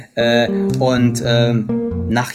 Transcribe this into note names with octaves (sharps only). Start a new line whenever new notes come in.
A#3
G3
C3
A#2
B2
A#3
F2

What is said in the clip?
äh, und äh, nach